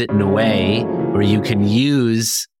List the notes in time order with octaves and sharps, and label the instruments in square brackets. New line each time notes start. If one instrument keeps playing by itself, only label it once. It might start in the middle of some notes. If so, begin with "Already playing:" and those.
[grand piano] C#3 [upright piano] G3
[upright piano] G#3
[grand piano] C#4
[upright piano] A3
[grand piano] A#3
[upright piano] G#3
[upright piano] E3 [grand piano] F#3
[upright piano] F3
[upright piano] E3 [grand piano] A#3
[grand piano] C#3
B3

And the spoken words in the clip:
it in a way where you can use